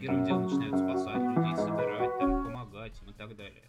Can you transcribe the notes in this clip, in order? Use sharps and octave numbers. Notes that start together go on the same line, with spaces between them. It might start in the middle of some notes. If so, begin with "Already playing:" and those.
F#2
F#3
C#3
F#2
F#4
B3
E3
G#2
B4
F#4
C#4